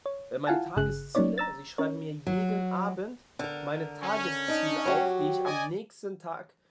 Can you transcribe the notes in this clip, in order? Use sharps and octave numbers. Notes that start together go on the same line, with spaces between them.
C#5
E4 F4 F5 F#5 G#5 A5
G1 C#3 G#4 F#6
F#3 A#3 C#4 D#4 C#5 D5
A#5 E6 A6
C#4 A#4 C#5
F#3
D3 A#4
C#4
D4 D#4
F#3 F#4 G4
D5 D#5 G#5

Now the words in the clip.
äh, meine Tagesziele, also ich schreibe mir jeden Abend meine Tagesziele auf, die ich am nächsten Tag